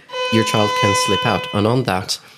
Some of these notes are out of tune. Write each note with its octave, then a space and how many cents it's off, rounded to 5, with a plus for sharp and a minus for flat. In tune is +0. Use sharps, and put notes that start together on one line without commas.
B4 +35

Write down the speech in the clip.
your child can slip out. And on that,